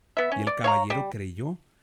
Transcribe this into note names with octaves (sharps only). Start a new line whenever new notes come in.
B3 E5
C#4
D5
C#5 F5 A#5
G3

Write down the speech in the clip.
y el caballero creyó